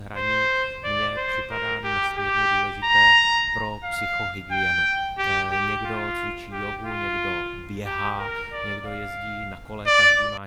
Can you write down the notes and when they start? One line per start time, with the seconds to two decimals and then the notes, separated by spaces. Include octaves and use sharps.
0.17 C5
0.84 D5
1.17 C5
1.51 A#4
1.84 G4
2.17 G4
2.84 A#5
3.84 F5
4.51 G5
5.18 G4
5.52 G4
5.85 F4
6.52 G4
6.85 F4
7.86 G4
8.19 A#4
8.53 D5
8.86 F5
9.86 D5